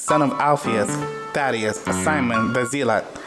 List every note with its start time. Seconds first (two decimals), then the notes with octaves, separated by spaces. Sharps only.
0.08 D5 B5 C#6 E6
0.64 G3 A3 C4 D#6
0.88 D3
1.02 A4
1.87 F#2 F#3
2.34 C#6 F6